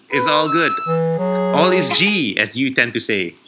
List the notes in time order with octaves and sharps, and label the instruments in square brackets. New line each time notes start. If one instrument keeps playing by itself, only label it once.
[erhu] B4
E6
[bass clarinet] E3
[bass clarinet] F#3 [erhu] G#4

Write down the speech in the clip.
It's all good. All is G, as you tend to say.